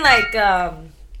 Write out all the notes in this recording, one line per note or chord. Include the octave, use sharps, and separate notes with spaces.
A#6
F6
C#7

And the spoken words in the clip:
like, um,